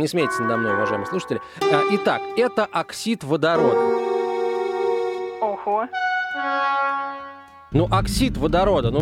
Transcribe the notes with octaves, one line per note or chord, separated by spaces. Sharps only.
E4 F#4 C6
F#4
C4 A4 B4
G4
A#3 F#4 G4 A#4
F#5
C#4
A1
A1
G3
D3
A#3
A#3
G2
B2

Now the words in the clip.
не смейтесь надо мной, уважаемые слушатели. А, Итак, это оксид водорода. Ого. Ну, оксид водорода. Ну,